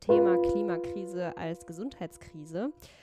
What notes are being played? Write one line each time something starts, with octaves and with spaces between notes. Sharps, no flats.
F4 B4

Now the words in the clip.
Thema Klimakrise als Gesundheitskrise.